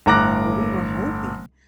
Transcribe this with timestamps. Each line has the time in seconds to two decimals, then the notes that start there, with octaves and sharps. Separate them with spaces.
0.06 G1 A2 A#5 D6 F#6 A#6